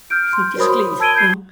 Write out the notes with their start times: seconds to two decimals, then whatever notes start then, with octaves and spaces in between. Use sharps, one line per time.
0.10 F6 G6 D7
0.33 C6
0.57 F#4 A#4 C5 C#5 B5 D#6
0.70 B5
1.00 A5 E6 G#6 D7 D#7 G7
1.14 B5 G6 G#6 C7